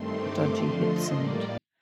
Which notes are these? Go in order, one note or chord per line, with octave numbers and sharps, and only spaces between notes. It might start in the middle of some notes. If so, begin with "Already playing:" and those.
Already playing: G2 D#3 A3 C4 C6
D6
D3 F3 A3 C6
D#5
A2 G3 A#3 D5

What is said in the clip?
dodgy hips and